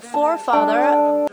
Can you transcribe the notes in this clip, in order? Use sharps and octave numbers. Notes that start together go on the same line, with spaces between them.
A5
G3 D4 A4 D6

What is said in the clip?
forefather